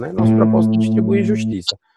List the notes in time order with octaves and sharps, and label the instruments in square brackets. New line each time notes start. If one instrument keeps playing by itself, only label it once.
[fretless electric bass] A2